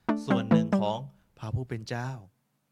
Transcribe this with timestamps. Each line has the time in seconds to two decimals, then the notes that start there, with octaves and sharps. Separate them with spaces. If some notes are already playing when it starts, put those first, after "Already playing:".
0.09 A3 D4
0.30 G3 C4
0.51 E3 A3
0.73 G3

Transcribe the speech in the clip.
ส่วนหนึ่งของพระผู้เป็นเจ้า